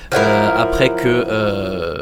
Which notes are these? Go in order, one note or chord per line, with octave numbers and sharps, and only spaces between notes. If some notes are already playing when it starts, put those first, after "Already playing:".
F3 F#3 E4 A#4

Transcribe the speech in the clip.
euh, après que,